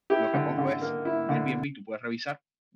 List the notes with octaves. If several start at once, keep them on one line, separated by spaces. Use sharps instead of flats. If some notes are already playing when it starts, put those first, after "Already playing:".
E4 G4
D3
D3
A#3
E4
D3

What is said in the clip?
lo que pongo es, en Airbnb tú puedes revisar